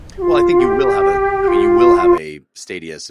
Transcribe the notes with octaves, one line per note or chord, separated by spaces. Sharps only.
G4
F4
G4
G4
F4